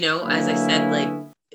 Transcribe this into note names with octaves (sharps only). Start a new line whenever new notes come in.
D3 F#3 A#3 B3 C#4 E4